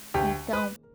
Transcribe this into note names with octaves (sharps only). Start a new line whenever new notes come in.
D2 G4
B4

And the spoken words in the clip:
então,